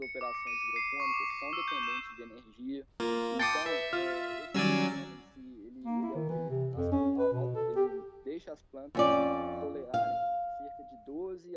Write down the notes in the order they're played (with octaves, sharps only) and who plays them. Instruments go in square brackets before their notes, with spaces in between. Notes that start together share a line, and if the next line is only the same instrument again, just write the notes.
[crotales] C#7
D6
C#7
D#7
D#7
C7
C#6
D6
C7
E6
G6
E7
[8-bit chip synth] A#3 [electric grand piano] F4
[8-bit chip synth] G5 C6 D#6 [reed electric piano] A5 D6 [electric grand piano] A6 C#7
[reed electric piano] B4 [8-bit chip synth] E5
[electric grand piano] F4 [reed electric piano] F6
[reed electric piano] D#3 G3 [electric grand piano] F#3 C#4 [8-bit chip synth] D5 G#5 E6
[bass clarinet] A#3
E4
D#3
E3
C3
F2
C#4
B4
B2
A4
G4
[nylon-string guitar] F2 C#4 D5
F5